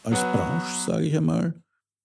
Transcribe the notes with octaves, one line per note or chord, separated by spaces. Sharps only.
F#3 B3 F#4 B4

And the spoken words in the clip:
Als Branche, sage ich einmal.